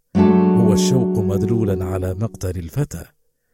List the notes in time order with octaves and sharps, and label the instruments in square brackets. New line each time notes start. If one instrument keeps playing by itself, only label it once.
[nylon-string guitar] F#3 G#3 A3 D4 A4